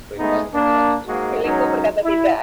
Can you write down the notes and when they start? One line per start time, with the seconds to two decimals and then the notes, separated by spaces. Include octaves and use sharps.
0.18 G#3 A3 B3 D#4
0.53 A#3 D4
1.07 G#2 G#3 A#3 F#4
1.43 F#3 G#3 C#4 D#4
2.02 E4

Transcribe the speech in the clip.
keren banget dibilang ini. feelingku berkata tidak